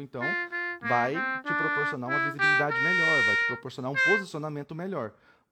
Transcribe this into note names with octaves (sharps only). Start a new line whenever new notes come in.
F4
F4
A#3
C4
D4
E4
G4
A#4
C5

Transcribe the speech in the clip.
Então, vai te proporcionar uma visibilidade melhor, vai te proporcionar um posicionamento melhor.